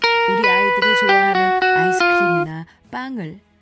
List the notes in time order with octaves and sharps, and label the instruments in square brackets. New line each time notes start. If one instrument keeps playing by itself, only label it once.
[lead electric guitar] A#4
B4
B4
G4
F#4
F#4
F4